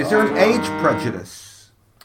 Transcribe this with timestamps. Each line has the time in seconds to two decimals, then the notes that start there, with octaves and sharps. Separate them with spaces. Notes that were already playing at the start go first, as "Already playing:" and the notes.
Already playing: G#2 E3 D4
0.12 C#3
0.22 A3
0.32 D3
0.52 G2 D#3
0.80 E3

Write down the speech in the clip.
Is there an age prejudice?